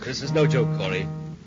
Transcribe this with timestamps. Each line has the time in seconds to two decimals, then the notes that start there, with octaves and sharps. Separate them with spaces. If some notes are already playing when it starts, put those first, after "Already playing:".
0.23 D#3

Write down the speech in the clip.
This is no joke, Corey.